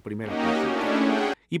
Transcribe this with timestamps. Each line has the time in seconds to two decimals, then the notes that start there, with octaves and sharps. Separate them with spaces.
0.21 A#3 C#4 D#4 F#4 G4 D#5
0.64 A3 C#4 D4 E4
0.97 G#4 F#5 G5